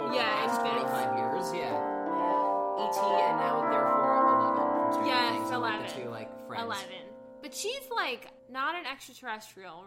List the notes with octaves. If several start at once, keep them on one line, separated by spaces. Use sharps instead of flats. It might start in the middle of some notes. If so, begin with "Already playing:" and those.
Already playing: E4
D4
C4
A#3
C3
D3
E3
F3
G3
F3
G3
F3 G3
A#3
C4
E4
D4
C4
C4
E3
D3
E3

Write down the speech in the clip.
over yeah, the in past bits. 25 years. Yeah. Oh man. E.T. and now therefore 11 from Stranger yes, Things. are, eleven. like the two like friends. Eleven. But she's like not an extraterrestrial,